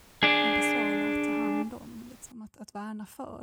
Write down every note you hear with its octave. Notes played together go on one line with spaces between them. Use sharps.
D4 G#4